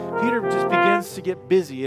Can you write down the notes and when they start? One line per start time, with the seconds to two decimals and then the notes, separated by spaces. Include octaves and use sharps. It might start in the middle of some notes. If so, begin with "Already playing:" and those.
Already playing: C3 F3 G#3
0.11 A#4
0.40 C3 F3 A#3 G4
0.69 F4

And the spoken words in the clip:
Peter just begins to get busy.